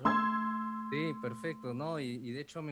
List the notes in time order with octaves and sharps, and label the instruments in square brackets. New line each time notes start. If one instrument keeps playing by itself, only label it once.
[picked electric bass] A3 [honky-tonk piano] C6 E6 G#6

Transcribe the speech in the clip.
¿no? Sí, perfecto, ¿no? Y, de hecho me